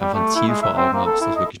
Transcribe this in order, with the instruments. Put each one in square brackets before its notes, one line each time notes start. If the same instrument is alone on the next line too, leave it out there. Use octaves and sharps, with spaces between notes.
[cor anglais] G3
A3
E4
G#3
E5
C4
A#3
A4
E4
D#5